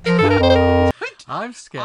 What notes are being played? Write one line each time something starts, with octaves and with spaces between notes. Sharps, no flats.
F3 A#4
G2 A4
A#4
F2 C5
C5
A#4